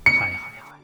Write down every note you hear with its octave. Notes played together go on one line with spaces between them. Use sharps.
C#7